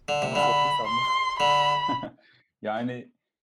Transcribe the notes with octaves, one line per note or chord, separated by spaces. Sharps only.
D3
C3
D3 B5
C6
D3 B5